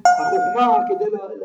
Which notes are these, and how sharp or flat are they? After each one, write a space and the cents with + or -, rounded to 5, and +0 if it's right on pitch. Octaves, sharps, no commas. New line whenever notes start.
F5 +45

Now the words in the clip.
החוכמה, כדי